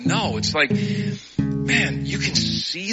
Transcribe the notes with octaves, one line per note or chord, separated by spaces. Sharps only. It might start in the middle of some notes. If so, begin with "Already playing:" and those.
C3 E3 C4
E2 G#2
A#2 D3 G3 G#3
D#2 C#3 G#3
E2 A2